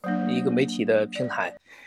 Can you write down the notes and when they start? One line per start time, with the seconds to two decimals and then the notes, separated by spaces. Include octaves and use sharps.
0.04 F#3 A#3 D4 C5
1.16 D5